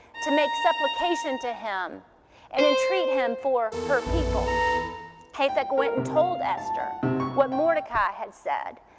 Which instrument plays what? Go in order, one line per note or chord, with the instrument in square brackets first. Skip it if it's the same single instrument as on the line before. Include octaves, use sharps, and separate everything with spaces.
[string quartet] A#5
[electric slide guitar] C5
[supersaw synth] E2 A4 [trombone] A#4
[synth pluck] A#1 F#2 [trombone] B4
[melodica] A#5
[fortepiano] G5
A#4
C3
F5
A5
F#5
C3
C#6
G5